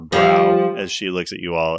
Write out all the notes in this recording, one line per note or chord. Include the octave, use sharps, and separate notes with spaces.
F3 G3